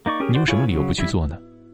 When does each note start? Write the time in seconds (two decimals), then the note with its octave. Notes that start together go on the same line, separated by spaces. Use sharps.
0.06 A#3 D#4 D5 C#6
0.20 C#4 G4 G#4 A#4
0.34 F#4 C5 D5
0.48 E4 F4 G#4 C#5
0.67 C#3 F#3
0.98 G3 E4 E5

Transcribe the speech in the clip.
你有什么理由不去做呢？